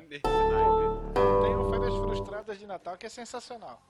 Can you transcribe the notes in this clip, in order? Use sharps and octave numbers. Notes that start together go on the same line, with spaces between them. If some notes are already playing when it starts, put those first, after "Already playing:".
D1 A4
G2